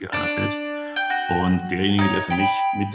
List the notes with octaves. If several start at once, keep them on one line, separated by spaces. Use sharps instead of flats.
D4 D5
G5
F#4
D#4 C#5
G5 B5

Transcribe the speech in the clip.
wie einer selbst. Und derjenige, der für mich mit